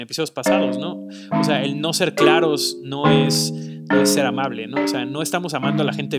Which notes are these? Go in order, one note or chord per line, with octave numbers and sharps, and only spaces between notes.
G3 D4 G4 C5 D#5
D#3 G#3 C4 D#4
C4 F4 G#4 D5
D#3 A#3 D#4 G#4 D5
G3 D4 G#4 C5
D4 G4 D5
D3 G#3 D#4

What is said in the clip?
episodios pasados, ¿no? O sea, el no ser claros no es, no es ser amable, ¿no? O sea, no estamos amando a la gente